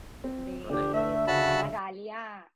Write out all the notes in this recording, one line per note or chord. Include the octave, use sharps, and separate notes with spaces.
C4
D3 D4 G4
A3 E5
C#3 F#4 A5 B5